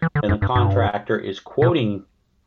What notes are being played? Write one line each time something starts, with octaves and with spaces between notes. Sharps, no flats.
E3
D3
F#2
G2
G2
B2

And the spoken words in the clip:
and the contractor is quoting